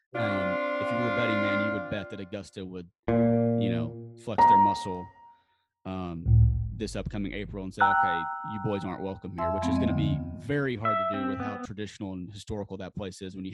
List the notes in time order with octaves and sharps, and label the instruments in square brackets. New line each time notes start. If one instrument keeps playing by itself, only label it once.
[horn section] C4 D4 F4
[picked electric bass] A#2
[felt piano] A#5
[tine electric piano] C#2 A2
G1
G5 A#5 E6 F#6
[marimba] F2 E5 C6 E6
F3 G#3 B3 C4
D#5
D#2 D3
[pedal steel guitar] E5
C4
B3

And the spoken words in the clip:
Um, if you were a betting man, you would bet that Augusta would, you know, flex their muscle um, this upcoming April and say, okay, you boys aren't welcome here, which is going to be very hard to do with how traditional and historical that place is when you